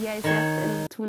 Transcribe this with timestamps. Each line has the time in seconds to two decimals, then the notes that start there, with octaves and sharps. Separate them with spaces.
0.24 D#3 C#5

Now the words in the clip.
jij zegt, en toen